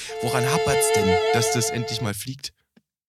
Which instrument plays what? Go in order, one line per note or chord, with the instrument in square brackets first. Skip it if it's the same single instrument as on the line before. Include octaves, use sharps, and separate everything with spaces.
[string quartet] A4 F5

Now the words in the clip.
Woran hapert es denn, dass das endlich mal fliegt?